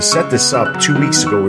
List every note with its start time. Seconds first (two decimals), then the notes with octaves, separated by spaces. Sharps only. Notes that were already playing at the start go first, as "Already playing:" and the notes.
Already playing: G#3
0.12 C#3 C#6 E6
0.33 B3
0.53 C#3 E6
0.65 F#6
0.74 F#3 E6
0.90 F#6
0.95 D#3
1.02 E6
1.15 B3 F#6
1.27 C#6 E6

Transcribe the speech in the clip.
set this up, two weeks ago we